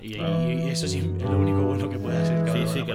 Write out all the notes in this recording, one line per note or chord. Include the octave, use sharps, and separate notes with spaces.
E3
F#2
G2
E3 G#3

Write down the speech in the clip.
Y, claro. y eso sí es lo único bueno que puede hacer que Sí, sí, con que